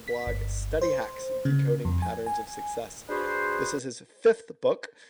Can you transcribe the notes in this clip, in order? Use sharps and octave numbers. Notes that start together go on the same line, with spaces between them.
B6
G1
C5
C#3
F2
G#5
G#5
D4 F#4 G#4 B4 C5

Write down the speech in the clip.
blog, Study Hacks Decoding Patterns of Success. This is his fifth book